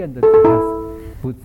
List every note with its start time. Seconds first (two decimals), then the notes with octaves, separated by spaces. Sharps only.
0.23 A4
0.34 A4
0.45 E4